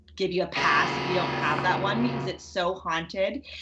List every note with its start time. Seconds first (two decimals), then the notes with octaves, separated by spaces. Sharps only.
0.57 A#2 C#3